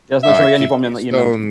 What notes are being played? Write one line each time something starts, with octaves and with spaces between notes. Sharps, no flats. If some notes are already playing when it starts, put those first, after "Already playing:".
E5